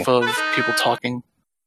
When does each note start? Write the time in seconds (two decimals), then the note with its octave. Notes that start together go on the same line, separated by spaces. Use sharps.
0.21 B4
0.27 A4
0.32 B4
0.37 D#4